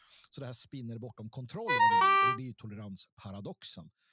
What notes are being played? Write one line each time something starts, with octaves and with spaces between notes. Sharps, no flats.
B4
A#5
A#4
G4